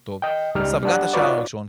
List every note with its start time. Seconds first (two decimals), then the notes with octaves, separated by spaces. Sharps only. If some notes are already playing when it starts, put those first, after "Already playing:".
0.22 D#5 G5
0.55 C#2 G3 D#4 F6
0.83 G3 D4 F#5
1.13 D#4 F4 F#4 B4 C#5 D5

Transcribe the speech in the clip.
טוב. ספגה את השער הראשון,